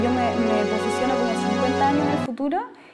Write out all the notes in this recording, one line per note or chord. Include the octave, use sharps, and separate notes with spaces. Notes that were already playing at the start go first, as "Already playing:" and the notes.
Already playing: F#2 F#3 B3 G#4 C#5
F#5
G#5
G#5
G#2 E3 G#3 B3 E5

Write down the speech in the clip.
yo me, me posiciono como 50 años en el futuro